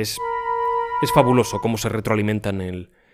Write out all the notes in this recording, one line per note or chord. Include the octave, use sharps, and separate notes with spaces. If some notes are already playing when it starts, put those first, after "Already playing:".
A#4 B5